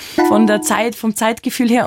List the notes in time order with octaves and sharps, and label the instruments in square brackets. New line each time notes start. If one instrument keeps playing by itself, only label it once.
[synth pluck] D#4 F4 F#5 A5 B5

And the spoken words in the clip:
von der Zeit, vom Zeitgefühl her.